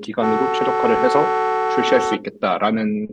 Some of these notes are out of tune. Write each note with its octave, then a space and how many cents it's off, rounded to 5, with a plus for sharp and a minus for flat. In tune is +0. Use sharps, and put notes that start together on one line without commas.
F#4 +15 A4 +0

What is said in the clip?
기간으로 최적화를 해서 출시할 수 있겠다라는